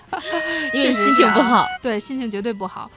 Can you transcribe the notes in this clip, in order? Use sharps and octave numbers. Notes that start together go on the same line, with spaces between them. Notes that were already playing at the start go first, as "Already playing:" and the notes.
D#5
E5
F#5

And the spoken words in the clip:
因为心情不好。对，心情绝对不好。